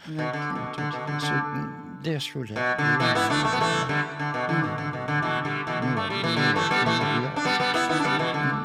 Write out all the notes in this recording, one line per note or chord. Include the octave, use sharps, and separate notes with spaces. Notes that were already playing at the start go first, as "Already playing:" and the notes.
B2
D3
B2
D3
B2
D3
D3
B2
D3
B2 E3
B3 E4
A3 D4
A3
B3
E3 A3
D3 G3
D3
B2
D3
B2
D3
B2
D3
B2 E3
D3 G3
B2 E3
D3
A3
G3
E3
D3 G3
E3 A3
G3 B3
E3 A3
D3 G3
D4
G3 B3
G3 B3
B3 E4
B3 E4
D4
G3 B3
B2 E3
D3